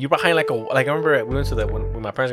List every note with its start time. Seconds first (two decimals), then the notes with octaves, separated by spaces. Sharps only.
0.16 A4
1.31 F#1 C#3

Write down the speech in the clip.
You're behind like a like I remember we went to the when, when my parents